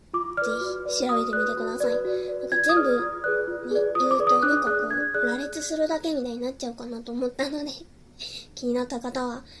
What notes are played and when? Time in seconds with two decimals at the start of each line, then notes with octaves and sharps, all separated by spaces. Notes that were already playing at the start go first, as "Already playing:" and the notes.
0.14 F4 D6
0.37 B4 D5 F6
0.61 F#4
0.86 B4 D5
1.09 F#4 D#6
1.33 B4 D5 F#6
1.57 F#4
1.80 B4 D5
2.05 F#4
2.28 B4 D5
2.52 F4 G#6
2.69 D#6
2.76 G#4 B4 D5 F6
2.99 F4
3.24 G#4 B4 D5 F#6
3.48 F4
3.71 G#4 B4 D5
3.95 F4 D#6
4.11 D6
4.19 G#4 B4 D5
4.27 D#6
4.43 D4 F#6
4.66 G#4 D5 F#6
4.91 D4 G#6
5.14 G#4 D5 F#6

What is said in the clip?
ぜひ調べてみてください。なんか全部に言うと、なんかこう、羅列するだけみたいになっちゃうかなと思ったので、気になった方は、